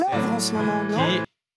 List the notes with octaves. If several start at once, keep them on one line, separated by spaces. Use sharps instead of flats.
A2 F#3 D5
A2 E3
A2 E3 C5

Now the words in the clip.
à l'œuvre en ce moment, non?